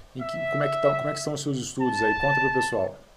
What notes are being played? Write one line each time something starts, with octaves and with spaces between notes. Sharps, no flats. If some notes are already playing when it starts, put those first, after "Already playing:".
E5
A5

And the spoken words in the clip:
que, como, é que tá, como é que são os seus estudos aí? Conta para o pessoal,